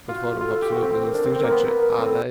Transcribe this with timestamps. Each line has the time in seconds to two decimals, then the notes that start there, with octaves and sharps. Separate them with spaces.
0.09 F4 F#4
0.41 F4 A4
0.62 G4
0.73 F#4
0.82 C4
0.94 C4
1.04 A#4
1.15 D4
1.26 C4
1.36 C4 A#4
1.44 A#3
1.51 B3
1.68 A#4
1.93 B3
1.99 C4 A4